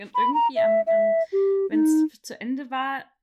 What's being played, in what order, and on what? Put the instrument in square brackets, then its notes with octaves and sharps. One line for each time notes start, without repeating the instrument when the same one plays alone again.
[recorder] B5
A#5
E5
E5
G4
D#4